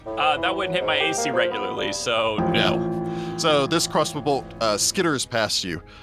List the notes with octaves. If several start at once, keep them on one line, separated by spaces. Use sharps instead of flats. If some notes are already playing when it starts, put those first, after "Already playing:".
A2
C5
E3
F#3
G#2
G4
A#3
F3
B3
G2
A1 F3 G5